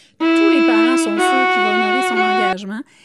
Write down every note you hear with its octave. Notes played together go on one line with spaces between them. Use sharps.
E4
F#4
F#4